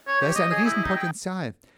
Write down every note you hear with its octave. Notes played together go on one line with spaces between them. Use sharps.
C#5
G4
D#5
G#4
E4
D#4
G5